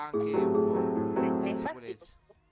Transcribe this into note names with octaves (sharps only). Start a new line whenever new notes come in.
A2 G#4
F#3 A3 C4 G4
A2 G#4
F#3 A3 C4
A2
F#3 A3 C4